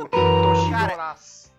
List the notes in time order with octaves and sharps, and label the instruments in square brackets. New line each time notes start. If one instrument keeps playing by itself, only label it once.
[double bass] F#2 E3 [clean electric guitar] F#4 A#4 B4 [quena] A#5